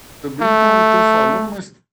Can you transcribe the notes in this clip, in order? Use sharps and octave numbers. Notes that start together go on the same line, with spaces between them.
A3